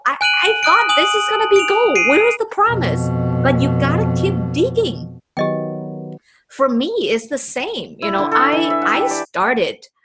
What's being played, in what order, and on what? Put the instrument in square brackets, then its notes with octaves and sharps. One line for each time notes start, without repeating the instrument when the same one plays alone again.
[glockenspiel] G#5 F#6 D#7 F#7
D#6 F#6 D7
G#5 D#6 F#7
D7 F7
C7 D7 D#7
[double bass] F2 B2
[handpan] D#3 F#3 B3 [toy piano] G4 D#5 G5
[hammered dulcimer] E4
D3
A4
E3
E5
F#5
G4
D5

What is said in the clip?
i i thought this is gonna be gold. Where is the promise? But you gotta keep digging. For me it's the same. You know i i started